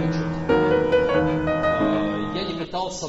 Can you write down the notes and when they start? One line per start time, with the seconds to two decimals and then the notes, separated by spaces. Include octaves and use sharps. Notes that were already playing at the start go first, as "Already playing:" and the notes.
Already playing: E1 E2 D#3
0.49 E1 D#2 D#3 F#3 A#3 A#4
0.71 B4
0.92 B4
1.09 C#5
1.14 E1 D#2 D#3 B4
1.47 D#5
1.63 D#5
1.80 D#2 D#3 G#3
2.47 E3